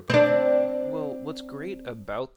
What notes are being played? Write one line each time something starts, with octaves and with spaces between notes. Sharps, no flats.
C4 D4